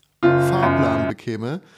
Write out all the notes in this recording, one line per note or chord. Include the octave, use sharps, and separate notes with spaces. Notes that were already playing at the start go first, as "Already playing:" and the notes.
F#1 F4
F#2